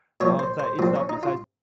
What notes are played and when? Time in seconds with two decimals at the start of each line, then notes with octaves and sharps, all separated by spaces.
0.20 A#2 F3 C#5
0.39 C5
0.60 C5
0.79 A#2 F3 C4
0.96 C#4
1.09 D#4
1.23 F4